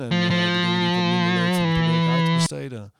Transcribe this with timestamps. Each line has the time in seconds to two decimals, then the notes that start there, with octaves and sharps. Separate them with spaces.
0.11 F3
0.30 F3
1.64 E3